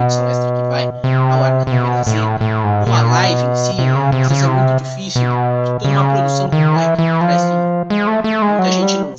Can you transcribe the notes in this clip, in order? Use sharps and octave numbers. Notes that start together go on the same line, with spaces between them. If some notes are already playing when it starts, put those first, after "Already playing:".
Already playing: B2
C3
C3
B2
A2
A2
G#2
A#2
B2
C3
C#3
C3
C#3
C3
B2
C#3
D#3
E3
E3
F3
G#3
A3
A3
G#3
F#3
G3